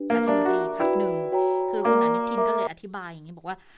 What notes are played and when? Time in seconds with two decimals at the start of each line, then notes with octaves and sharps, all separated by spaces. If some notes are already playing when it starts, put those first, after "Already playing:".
Already playing: D4 G4 B4
0.10 A#3
0.27 D4 G4 A#4 E5 A#5 D6
0.45 F#4
0.80 E4 F#4 B4 D5 G5
1.32 F#4 C#5 G5 A#5
1.84 A#3 A#4 D5 A#5 D6
2.37 A#4 E5 A#5 D6